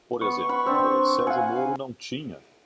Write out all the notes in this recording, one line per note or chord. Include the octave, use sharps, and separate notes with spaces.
B3 C#6
F#5 B5
C4 D4
F5 F#5 G#5